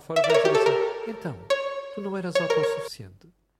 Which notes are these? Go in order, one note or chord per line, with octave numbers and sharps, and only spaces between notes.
E5
D5
A#4
C#5
G4
A4
A#4
C#5
C#5
A#4
C#5